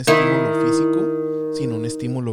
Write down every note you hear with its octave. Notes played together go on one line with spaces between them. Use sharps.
D#3 E4